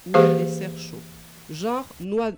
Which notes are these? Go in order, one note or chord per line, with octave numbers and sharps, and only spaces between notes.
E3 A#3 G4 G#4 C5 F5